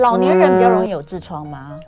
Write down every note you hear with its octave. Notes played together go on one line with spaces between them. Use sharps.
F#3